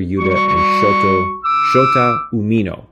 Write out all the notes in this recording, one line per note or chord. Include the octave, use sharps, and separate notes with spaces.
G3 F#4 C#6
D6 E6